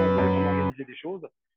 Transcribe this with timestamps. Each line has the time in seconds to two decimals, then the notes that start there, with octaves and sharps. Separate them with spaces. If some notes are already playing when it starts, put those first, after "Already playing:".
Already playing: F#2 B4
0.18 F#2